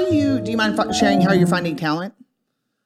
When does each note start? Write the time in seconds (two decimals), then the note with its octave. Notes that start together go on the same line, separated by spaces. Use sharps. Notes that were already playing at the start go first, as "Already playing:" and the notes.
Already playing: D#5
0.10 A2
0.28 A3
0.46 A3
0.64 D#4
0.82 A3
0.89 F#5
1.00 C#4 F5
1.18 F3
1.37 F3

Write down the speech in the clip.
you? Do you mind sharing how you're finding talent?